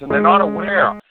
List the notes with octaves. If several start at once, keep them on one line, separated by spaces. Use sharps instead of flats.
G#3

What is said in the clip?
and they're not aware.